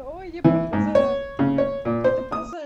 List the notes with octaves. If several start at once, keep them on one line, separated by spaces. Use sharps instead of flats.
E3
G#2
C#5
C#3
C#5
A#2
C5
D#6